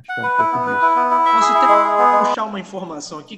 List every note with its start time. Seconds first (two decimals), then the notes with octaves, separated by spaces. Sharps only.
0.09 F#5
0.23 B4
0.38 E4
0.52 B3
0.67 B4
0.82 E4
0.96 B3
1.11 E4
1.26 E5
1.41 G#4
1.55 E4
1.69 G#3
1.84 G#4
1.99 B3
2.13 G#3